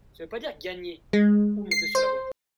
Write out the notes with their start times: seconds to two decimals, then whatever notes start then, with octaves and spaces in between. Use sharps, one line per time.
1.13 G#3
1.71 C7
1.95 C5